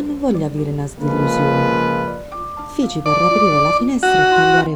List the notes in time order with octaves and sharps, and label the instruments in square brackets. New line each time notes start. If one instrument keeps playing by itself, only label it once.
[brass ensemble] C#3 F3 G#3 A#3 F4 B4
[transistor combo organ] D5
F#4